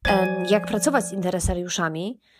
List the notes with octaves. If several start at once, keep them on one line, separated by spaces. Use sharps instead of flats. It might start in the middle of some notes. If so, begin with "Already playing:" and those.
F3 C5 D5 G#5 G#6 D#7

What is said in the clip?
jak pracować z interesariuszami,